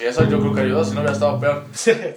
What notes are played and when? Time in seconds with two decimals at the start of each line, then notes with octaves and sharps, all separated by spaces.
0.19 G#2 B2 D3 G#3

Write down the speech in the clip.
Y eso yo creo que ayudó, si no hubiera estado peor. y